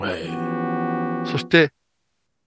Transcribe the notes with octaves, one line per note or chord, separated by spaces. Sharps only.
E3 F3 B3 C#4 F#4 G4